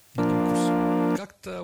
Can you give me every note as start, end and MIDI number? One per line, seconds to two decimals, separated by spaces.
0.18 1.16 53
0.18 1.16 58
0.18 1.16 62